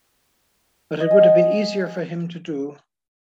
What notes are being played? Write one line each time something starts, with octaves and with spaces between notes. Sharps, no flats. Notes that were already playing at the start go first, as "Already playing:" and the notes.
D#5
G#5
F#5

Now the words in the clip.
but it would have been easier for him to do